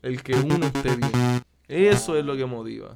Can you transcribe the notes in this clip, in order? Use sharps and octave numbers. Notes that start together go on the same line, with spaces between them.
B2
C#3
D3
C#3
C#3
C#3
C#3
B2
B2